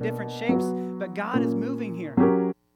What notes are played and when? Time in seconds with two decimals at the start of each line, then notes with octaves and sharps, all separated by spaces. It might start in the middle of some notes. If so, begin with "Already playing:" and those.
Already playing: B2 A#3 D4
0.49 F#3 B3 F#4
1.33 A#2 A#3 C#4
2.17 F#3 C#4 G4 A#4